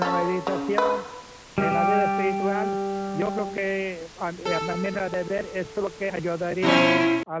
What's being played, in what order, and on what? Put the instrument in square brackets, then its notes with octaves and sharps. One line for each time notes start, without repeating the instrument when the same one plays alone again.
[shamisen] C#4 A4
C#3
B4
[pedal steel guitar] G3 G4
[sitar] A4
[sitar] B2 F3 C#4 [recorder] E4